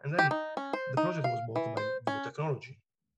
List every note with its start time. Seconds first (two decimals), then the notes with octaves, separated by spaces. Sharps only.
0.19 G4
0.31 D#4
0.57 C#4
0.73 C5
0.97 D#4
1.24 F5
1.56 E3
1.77 C5
2.07 C#4